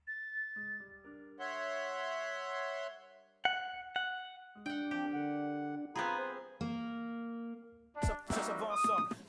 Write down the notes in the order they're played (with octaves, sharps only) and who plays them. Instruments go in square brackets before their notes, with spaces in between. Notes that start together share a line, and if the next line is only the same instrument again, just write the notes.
[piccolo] A6
[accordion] C#5 E5 F#5 C6
[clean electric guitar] F#5
F#5
[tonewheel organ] D4 [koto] F#5 G5
[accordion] F3 C4 [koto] G4
[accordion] D3 F#5
[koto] B3 C4 G#4 [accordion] F4 A#5 B5
[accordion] C5
[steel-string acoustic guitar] A#3
[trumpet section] D4
G3 A#3 C4 D#4 F#4 E5
D#6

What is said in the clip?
Ça, ça, ça va ensemble.